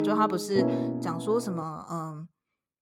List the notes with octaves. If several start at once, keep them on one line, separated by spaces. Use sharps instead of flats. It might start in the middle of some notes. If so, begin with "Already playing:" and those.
Already playing: D#3 G#3 D#4
B2 A#3 C#4 E4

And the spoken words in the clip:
就她不是讲说什么，嗯，